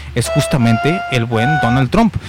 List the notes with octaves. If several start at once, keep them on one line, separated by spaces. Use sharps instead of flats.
E5
F5
F#5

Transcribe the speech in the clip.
es justamente el buen Donald Trump.